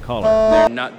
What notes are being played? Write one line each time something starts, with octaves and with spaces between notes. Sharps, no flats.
A3
D#4